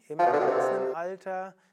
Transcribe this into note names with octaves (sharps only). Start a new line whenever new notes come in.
F3
B2
D3
B2
C3